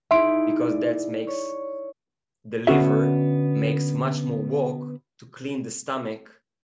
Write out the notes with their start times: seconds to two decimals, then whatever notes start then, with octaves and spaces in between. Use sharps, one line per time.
0.11 D#4 E4 G#4 E5 C6 D7
0.60 D5
1.27 C#5
2.67 D3 B3 C#4 F#4 E5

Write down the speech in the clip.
because that makes the liver makes much more work to clean the stomach